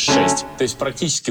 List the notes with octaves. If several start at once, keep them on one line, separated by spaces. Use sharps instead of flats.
D3 F#3 A3 C#4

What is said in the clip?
6. То есть практически